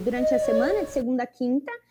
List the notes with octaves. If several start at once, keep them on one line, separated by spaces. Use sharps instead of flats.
D#5
D5
C#5
D5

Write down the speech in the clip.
durante a semana, de segunda a quinta,